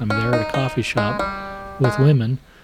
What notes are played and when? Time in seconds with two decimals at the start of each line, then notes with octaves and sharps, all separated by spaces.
0.10 C#4
0.33 D#4
0.54 D#4
0.97 G#3
1.19 G3
1.84 G#3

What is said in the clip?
I'm there at a coffee shop with women.